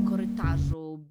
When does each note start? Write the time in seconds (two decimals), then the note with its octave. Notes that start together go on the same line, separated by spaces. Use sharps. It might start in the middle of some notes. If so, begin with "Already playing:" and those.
Already playing: G3 A#3
0.43 F1 D#2 C#3